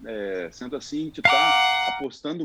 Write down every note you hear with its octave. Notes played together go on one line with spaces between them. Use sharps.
F5 F#5 A#5 D6